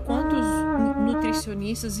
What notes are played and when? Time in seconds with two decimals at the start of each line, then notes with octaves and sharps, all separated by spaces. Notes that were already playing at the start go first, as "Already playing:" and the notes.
0.08 C#4
0.18 D#4
0.75 C#4
0.94 C#4
1.13 D#4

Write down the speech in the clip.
quanto os nutricionistas